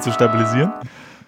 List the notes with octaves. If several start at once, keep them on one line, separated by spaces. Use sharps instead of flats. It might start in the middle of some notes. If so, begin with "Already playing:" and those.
Already playing: G#3 B3 D4 F#4
E5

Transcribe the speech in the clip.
zu stabilisieren.